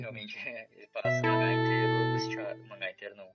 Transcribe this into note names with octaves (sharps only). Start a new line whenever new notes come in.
B2 E5
E4 A4